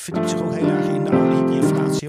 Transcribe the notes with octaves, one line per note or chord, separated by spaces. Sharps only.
G2 F3 A3
D#3 G3 D4 F4
C3 F3 A3 C4 G4
C3 D#3 G3